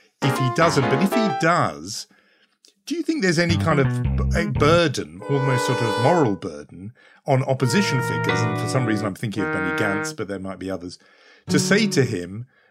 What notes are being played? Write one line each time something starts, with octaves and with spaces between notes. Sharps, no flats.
A#3 C4 D4 G4 G#4 A#4
F4 C6
C#2 F#2
G#3 A3 B3 C#4 F4
E4 G4 A4 E5
E5 G5
G2
F3
B2
C2
G#3
D1
D4 G#4 A#4 B4
A#2 E3 A#4
D4 F#4 B4
D#3
D3 F#3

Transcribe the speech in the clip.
if he doesn't, but if he does. Do you think there's any kind of burden, almost sort of moral burden, on opposition figures? And for some reason, I'm thinking of Benny Gantz, but there might be others, to say to him,